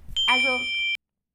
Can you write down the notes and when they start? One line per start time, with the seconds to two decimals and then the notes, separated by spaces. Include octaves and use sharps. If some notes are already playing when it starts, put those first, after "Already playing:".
0.17 G7
0.28 D7
0.40 D7